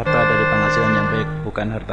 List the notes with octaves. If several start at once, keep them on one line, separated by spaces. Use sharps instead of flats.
D#3 D4 C5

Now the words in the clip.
harta dari penghasilan yang baik bukan harta